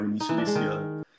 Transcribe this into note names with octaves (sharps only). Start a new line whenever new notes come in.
D#4
E3
D4
G#3
D#3